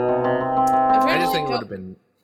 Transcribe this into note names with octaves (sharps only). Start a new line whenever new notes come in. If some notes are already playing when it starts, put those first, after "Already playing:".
Already playing: B2 D#4
C3
C3
C4
C4
C3
C4